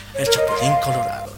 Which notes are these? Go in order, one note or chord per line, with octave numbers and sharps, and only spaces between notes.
C#5
A#4
D#5
C6
F5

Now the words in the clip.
El Chapulín Colorado.